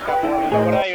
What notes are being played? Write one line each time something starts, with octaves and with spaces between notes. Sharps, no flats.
B4 G5
E4
A2 G#4 C5 D#5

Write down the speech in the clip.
couple of them. But what I